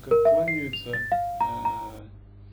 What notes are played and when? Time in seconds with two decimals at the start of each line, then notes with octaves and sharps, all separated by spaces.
0.11 A#4
0.25 E5
0.48 C7
0.73 F7
0.93 A6
1.12 F5
1.40 A#5
1.65 A#5